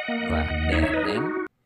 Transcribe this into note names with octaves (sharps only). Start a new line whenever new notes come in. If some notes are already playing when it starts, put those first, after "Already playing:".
Already playing: D#5 F#5
A#3
D#2
D#2
D#4 C#5 E5
C#5 E5
D#4 B4 D#5
G#4
D#4 F#4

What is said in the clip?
và đè nén.